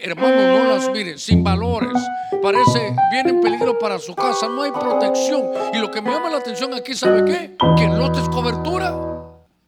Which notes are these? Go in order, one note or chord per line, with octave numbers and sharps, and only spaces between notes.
C4
F2
B3
F#5
G4
B5
B2
G5
F4
G#5
A#4
G4 B4 C#6
B3 D4 F#5
C4 G#4 D#6
G#4 E5
B3 B4
G2 F#4 D#5
E2 B2 B5 G7